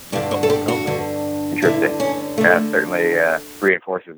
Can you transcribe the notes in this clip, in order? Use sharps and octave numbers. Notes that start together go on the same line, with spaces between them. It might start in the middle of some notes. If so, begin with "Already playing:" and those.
G2 D3 G4
F#4
A4
G4
F#4
G2 D3
G2 D3 E4
C#4
A3
D3